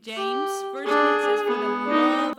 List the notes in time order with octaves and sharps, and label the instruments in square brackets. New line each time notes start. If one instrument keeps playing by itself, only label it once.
[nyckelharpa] G4
[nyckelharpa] D4 [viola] G#4
[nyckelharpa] B3
[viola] D4 D#4